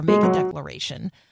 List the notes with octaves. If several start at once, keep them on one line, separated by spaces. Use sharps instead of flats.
G#3
F#3